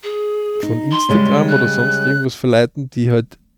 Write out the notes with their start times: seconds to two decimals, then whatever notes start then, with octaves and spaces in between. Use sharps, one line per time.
0.03 G#4
0.63 D#4
0.92 C6
1.09 C#3 G3 G#3
1.49 F#6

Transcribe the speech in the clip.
von Instagram oder sonst irgendwas verleiten, die halt